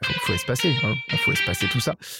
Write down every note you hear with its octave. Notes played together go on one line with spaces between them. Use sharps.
C5
B4
C5
A#4
A#4
G4
G4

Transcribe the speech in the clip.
faut, faut espacer hein faut espacer tout ça.